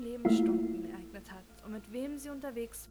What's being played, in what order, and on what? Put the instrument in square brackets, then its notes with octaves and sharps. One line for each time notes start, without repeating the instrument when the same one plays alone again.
[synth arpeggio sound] A3 A#3 E4 F4